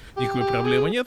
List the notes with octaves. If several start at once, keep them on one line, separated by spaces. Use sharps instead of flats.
G4
G4
G#4